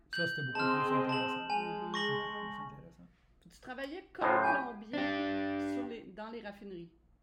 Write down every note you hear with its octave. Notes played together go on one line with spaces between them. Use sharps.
G6 F#7
C4 G#4 D#5 A5 F6
A5 F#7
G#3 G#5
C#6 A#6 F#7
A2 C#3 F#3 F4 C5
G4 G#5 G6
D4 G4